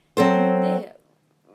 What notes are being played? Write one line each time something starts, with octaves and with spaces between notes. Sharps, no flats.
F#3 C4 A4 C5